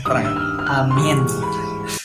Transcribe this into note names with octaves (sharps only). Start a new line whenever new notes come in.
G2 D#3 G3 D#6
E6
F6
F6
F#6
C6
G#2 E3 G3 C#6
B5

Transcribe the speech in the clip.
sekarang ya? Amin.